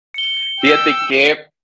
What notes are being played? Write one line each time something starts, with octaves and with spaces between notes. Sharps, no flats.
C#7 G7
G5 E6